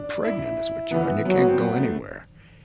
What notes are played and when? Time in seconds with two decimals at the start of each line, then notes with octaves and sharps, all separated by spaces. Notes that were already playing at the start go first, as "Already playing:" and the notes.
Already playing: D4
0.24 E4
0.91 E3 B3
1.25 F#3 B3
1.37 B3
1.47 C4
1.59 B3
1.76 A3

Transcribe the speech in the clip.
pregnant, is what you are, and you can't go anywhere.